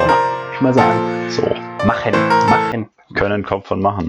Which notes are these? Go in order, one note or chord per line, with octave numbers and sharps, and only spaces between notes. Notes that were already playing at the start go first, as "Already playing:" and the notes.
Already playing: C3 F3 C5 D5
A#4
A#2 F3 A4
D5
A2 E3 C5
A#4
A4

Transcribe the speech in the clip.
Ich mal, ich mal sagen. So, Machen, machen, können kommt von machen.